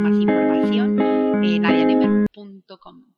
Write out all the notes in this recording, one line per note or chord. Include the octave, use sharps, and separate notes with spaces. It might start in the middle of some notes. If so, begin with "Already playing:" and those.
Already playing: G#3
C4 D#4 G#4
G#3
C4 D#4 G#4
G#3
C4 D#4 G#4
G#3